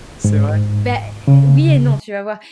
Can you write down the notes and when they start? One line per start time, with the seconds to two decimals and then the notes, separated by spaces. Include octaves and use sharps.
0.24 G#2
1.28 C#3